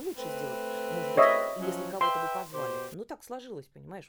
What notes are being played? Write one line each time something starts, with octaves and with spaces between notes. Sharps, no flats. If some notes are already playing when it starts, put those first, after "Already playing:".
A3 C4 B4
C#5 D#5 E5
F3 F#3 C#4
B4 E5 G5 C6
B2 G4 C5